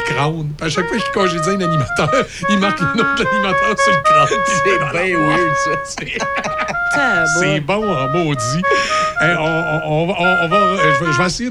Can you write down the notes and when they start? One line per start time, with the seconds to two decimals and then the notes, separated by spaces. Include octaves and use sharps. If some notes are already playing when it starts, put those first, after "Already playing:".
Already playing: A#4
0.75 G#4
0.82 A#4
0.99 C#5
1.18 D#5
1.36 D#5
1.62 D#5
1.89 F5
2.07 D#5
2.43 C#5
2.62 D#4
2.79 C#4
2.97 C#4
3.24 C5
3.51 C#5
3.78 C#5
4.05 D#5
4.32 C#5
5.13 C#5
6.20 C#5
6.47 D#5
6.74 F5
7.82 D#5
8.36 D#5
8.63 C#5
8.90 D#5
9.16 F5
9.44 F5
10.24 F5
10.51 D#5
10.78 C#5
11.05 F4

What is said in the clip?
crânes. Puis à chaque fois qu'il congédie un animateur, il marque le nom de l'animateur sur le crâne. C'est bien weird, ça. C'est bon en maudit. Hey, on, on- on va- va, je, vais, essayer